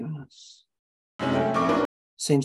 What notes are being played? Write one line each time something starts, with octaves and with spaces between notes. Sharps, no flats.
F#2 C3 G#3 C#4
A3 G5
A#1 A3 C4 C#6 D6
A#3 C#4 D4 A#4 B4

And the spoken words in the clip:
on us. Saint